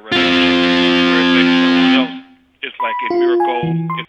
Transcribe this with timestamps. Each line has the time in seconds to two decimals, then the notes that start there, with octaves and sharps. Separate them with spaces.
0.12 C4 F4
2.80 B5
3.10 F4
3.40 G#5
3.63 E3
3.90 C6